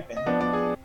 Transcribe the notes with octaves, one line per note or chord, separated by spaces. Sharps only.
D#5
F3 B3 D4 D5
D5
G#4